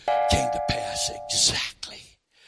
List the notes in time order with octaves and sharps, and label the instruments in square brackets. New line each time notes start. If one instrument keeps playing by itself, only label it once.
[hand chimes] D5 F5 F#5 G#5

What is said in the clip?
came to pass exactly